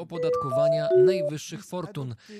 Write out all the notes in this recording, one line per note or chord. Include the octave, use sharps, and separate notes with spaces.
B4
D6
E5
F#4
D5